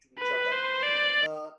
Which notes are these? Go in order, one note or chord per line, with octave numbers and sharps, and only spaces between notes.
B4
C5
D5